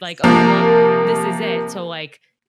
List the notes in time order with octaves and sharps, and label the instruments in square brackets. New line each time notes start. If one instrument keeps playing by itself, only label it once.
[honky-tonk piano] C3 F3 A#3 A#4